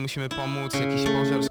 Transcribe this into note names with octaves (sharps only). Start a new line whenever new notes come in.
E4
C#3
A3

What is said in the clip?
musimy pomóc, jakiś pożar, z